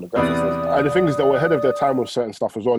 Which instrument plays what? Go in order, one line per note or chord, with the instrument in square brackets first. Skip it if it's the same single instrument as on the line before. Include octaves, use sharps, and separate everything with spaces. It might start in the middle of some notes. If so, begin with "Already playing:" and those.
[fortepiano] E2 C3 B3 [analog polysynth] D5 D#6